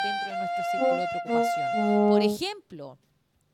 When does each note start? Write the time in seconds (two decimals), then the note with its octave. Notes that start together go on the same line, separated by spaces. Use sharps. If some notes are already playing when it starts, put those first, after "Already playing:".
Already playing: G5
0.32 F5
0.79 C4
1.27 A#3 F5
1.75 G#3